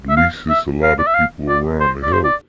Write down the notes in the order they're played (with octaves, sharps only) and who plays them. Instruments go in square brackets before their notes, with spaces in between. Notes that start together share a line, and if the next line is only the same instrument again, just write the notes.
[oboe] E5
F5
E5
F5
D5
E5
F5
D5
C5
D5
C5
D5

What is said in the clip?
at least it's a lot of people around to help.